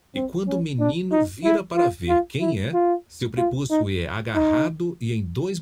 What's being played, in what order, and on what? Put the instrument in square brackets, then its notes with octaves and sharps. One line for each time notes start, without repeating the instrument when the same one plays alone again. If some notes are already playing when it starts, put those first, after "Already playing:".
[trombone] C4
C#4
D4
D#4
E4
F4
F4
E4
F4
F4
D#4
D#4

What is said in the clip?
e quando o menino vira para ver quem é, seu prepúcio é agarrado e em dois